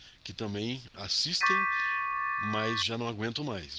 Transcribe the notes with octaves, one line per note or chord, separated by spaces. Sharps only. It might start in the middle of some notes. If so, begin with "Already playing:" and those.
C#6 D6 G6 A6 B6 D#7